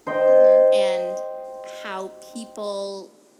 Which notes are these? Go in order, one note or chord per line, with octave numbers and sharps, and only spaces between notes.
C5 D#5 G5